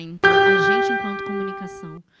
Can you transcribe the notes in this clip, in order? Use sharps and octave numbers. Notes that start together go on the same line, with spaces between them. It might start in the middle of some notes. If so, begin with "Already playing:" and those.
G4 G6